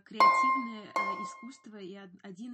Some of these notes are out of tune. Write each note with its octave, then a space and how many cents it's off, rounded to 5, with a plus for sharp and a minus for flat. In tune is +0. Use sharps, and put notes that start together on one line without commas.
C6 +15
C6 +30